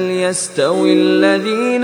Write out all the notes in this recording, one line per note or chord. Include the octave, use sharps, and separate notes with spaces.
D#4 B4
A4 E6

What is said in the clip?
يستوي الذين